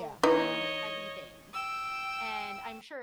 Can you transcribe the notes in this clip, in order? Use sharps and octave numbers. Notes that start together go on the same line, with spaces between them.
E3 D#4 C#5 D#5
G5 E6